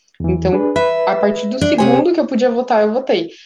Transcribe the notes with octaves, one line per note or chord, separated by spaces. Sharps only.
E2 E3
D4 G#4 B4
B4 E5
D4
C3 G4 G#4 C5 C#5 G#5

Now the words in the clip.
Então, a partir do segundo que eu podia votar, eu votei.